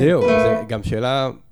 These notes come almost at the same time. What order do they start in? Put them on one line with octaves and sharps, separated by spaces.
B4 A#3 A3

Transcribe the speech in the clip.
זהו, זה גם שאלה,